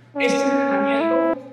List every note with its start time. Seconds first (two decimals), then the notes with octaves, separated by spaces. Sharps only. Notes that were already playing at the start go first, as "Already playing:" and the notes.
0.16 C#4
1.01 E4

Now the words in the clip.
Este entrenamiento